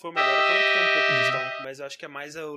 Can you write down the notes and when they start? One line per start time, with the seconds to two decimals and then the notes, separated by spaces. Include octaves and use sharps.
0.16 G4 D#5 E5